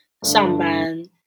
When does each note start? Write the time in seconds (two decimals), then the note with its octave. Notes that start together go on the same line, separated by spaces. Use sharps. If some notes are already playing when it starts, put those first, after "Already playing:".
0.22 G2 D3 A3 D4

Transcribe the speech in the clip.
上班